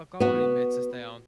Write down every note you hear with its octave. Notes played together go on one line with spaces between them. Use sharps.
B3 F#4